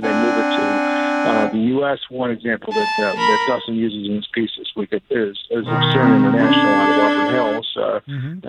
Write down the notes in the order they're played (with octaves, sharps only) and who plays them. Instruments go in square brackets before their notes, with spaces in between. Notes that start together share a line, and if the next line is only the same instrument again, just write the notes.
[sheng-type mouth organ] C4 D4 F#5 G#5
[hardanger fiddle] A5
A#4 B5
[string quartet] B2 D#3
[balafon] C4
[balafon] C#4 [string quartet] D4 A4 G#6